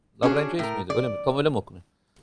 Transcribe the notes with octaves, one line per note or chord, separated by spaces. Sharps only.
C#4 D4 F#4 G#4
A2 A#4
D5